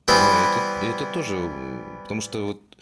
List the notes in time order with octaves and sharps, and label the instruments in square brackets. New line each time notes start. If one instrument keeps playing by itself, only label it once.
[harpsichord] E3 G3 B3 E4 C5